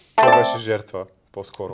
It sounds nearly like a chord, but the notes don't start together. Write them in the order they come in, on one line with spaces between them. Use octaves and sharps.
A3 C4 D5 A4